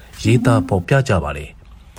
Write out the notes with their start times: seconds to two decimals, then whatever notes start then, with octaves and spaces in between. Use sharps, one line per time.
0.25 C#4
0.33 A#3
0.42 C4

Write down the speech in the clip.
ရေးသားဖော်ပြကြပါတယ်။